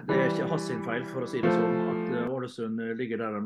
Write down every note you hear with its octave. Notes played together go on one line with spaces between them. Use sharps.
E3 G3
F3 A3